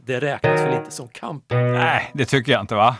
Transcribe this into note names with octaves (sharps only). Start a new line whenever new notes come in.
D#3 F#3
B2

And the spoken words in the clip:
Det räknas väl inte som camping? Nej, det tycker jag inte va?